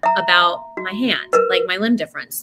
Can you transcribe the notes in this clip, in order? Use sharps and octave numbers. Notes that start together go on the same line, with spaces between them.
E5 A#5
F#4
A#4 B4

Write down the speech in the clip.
about my hand, like my limb difference.